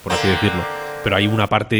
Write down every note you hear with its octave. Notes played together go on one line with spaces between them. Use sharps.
D3 A#3 C4